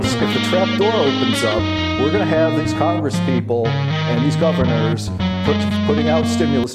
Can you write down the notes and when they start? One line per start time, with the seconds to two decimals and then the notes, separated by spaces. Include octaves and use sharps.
0.04 G#2 C4
0.11 A#2 A#3
0.19 G#2 G#3
0.32 A#3
0.81 A#3
1.07 C4
1.33 C#4
1.52 F4
1.58 F#2 D#4
1.78 F2
1.97 F#2
2.17 G#2
2.36 A#2
2.64 F#2
2.75 G#2
3.13 F3
3.65 C#3
3.90 D#3
4.17 D#3
4.42 F3
4.61 F#2
4.64 F3
4.68 G#2 D#3
5.07 F#2
5.19 F2 F#3
5.32 F#2
5.45 F#2 G#3
5.71 G#3
5.98 A#3
6.23 A#3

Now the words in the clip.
and if the trap door opens up, we're going to have these Congress people and these governors put, putting out stimulus